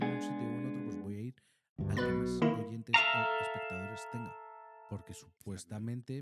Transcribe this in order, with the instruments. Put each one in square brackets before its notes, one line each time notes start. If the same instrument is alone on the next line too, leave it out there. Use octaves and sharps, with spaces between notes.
[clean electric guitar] G#3 B3 D4 G#4
[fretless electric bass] D2 G2
[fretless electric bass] B1 B2 [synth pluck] B4 B5 A6
[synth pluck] D#3 A#3 E4
[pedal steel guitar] A4 E5 F5 A#5